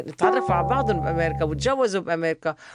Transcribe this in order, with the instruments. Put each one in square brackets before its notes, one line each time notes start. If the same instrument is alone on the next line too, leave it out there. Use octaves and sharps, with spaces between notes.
[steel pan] F#4 [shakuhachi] G5
[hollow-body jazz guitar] C#2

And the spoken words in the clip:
تعرفوا على بعضهم بأمريكا وتجوزوا بأمريكا